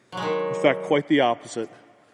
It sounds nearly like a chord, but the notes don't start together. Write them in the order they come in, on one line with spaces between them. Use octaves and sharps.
F#3 G#3 D#3